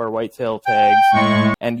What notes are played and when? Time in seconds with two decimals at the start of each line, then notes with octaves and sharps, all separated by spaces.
0.66 G5
1.13 A2 G#3 C#6